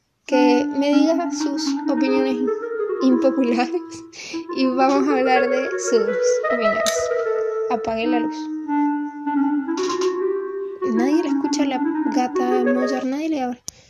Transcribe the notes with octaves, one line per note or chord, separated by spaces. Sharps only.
D4
C#4
D4
D#4
D#4
C#4
D4
D#4
D#4
G#4
A4
A#4
G#4
F#4
F4
E4
E4
F4
F4
F#4
G4
A4
A#4
C#5
C#5
A#4
F#4
A#4
A4
B4
D#5
E5
E5
D#5
B4
A#4
A4
D#4
D4
D4
C#4
D4
E4
F#4
F4
F#4
G4
F#4
E4
D#4
C#4
D4
C#4
D4
E4
D#4
D4
F#4
G#4
C#5
D#5